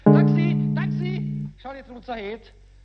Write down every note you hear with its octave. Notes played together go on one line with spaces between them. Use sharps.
D3 G#3